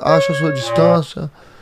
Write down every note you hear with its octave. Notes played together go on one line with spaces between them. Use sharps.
C#5
A#2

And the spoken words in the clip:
acha a sua distância,